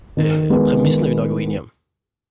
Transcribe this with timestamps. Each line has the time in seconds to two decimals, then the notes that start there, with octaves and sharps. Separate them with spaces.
0.17 D#3
0.50 G#3 B3
0.83 D#3